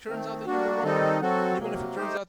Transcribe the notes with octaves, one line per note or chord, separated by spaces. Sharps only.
D#3 A3 C4
G3 A#3 D4 F#4
D#3 G3 C4 D#4 A4
F#3 C4 F#4 A4
C3 F#3 A#3
A3 D#4 G4 C5